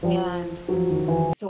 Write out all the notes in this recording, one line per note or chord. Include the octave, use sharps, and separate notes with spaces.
F3
F#3
F3
D#3
E3